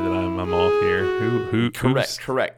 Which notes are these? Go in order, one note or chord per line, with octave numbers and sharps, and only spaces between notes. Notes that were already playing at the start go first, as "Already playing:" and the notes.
Already playing: E4
G#4
F#4